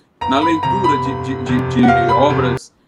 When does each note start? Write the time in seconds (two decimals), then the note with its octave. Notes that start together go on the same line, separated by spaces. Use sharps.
0.21 G1 A#5
0.42 B5
0.63 F2 C3 A#5
0.84 B5
1.05 G1
1.46 F2 C3
1.83 F#5
1.88 G1 F5
2.09 B5
2.30 F2 C3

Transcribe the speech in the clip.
na leitura de, de, de, de obras